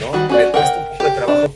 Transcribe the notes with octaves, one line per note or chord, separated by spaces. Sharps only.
D#3 G3 F#4
C#4 F#4 D5
A#4 F#5 G5
G4
D4